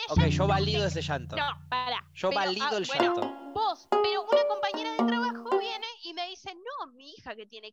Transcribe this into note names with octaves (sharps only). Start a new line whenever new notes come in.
F2 D3
F4
C#4
G#4
D5
D#4
A#3
G4